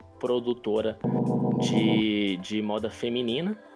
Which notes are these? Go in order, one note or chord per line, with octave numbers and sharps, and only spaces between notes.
C3 D#3 F#3 G#3 A#3 B3